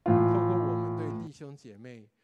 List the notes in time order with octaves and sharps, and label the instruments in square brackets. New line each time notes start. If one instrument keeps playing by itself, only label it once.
[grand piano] A2 E3 F4